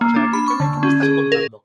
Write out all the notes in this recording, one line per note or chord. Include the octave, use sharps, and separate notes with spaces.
A#3
D4
B5
C#6
D3
C#4
G#4
A#4